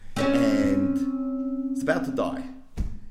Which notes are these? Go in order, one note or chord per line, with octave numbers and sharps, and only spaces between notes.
C4 C#4 C#5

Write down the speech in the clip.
and He's about to die. He